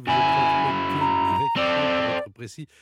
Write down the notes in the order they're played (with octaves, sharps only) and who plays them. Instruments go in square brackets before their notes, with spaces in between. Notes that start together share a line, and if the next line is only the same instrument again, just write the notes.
[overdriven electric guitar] F#2 E4 [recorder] G#5
[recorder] A#5
[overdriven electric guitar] C4 A4 [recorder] D5